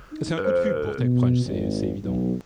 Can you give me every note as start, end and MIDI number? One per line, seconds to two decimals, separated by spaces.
0.13 0.35 63
0.44 0.81 72
0.99 1.44 47
1.45 1.93 32
2.04 2.33 35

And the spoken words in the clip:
C'est un coup de pub pour euh, TechCrunch, c'est évident.